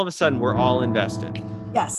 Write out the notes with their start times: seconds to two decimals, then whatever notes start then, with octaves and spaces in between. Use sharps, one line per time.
0.22 G#2
0.32 A2
0.40 G#2
0.49 B2
0.55 F#2 A2